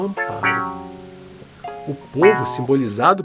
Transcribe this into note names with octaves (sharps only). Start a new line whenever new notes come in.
F4 A4 C#5 F5
F#3 C#4 G4 F#5 A#5
G#4 F5
B2 F#4 G#4 F#5